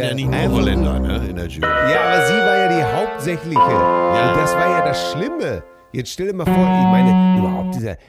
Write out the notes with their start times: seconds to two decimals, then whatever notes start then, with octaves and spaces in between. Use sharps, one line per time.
0.23 C2
1.63 B4 D#5 E6
1.95 A#4 C#5 F#5 D6
2.75 A3
3.56 F2 F4 B5
6.47 F#3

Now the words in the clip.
ja nicht nur Holländer ne, in der Jury. Ja, aber sie war ja die hauptsächliche. Ja. Und das war ja das Schlimme. Jetzt stell dir mal vor, ich meine, überhaupt dieser